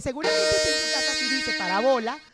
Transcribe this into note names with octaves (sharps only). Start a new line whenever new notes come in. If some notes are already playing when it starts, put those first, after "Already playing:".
D#4 A#4 D#5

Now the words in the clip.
seguramente usted en su casa sí dice parabola,